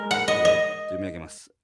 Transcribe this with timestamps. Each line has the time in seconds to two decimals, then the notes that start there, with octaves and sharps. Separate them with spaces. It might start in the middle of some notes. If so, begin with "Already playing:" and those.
Already playing: G#3 A#4
0.11 F#5
0.28 D#5
0.45 D#5